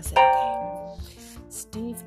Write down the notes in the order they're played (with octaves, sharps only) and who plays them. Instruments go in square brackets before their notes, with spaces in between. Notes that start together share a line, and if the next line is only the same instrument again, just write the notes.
[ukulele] C5 D5 G5 A#5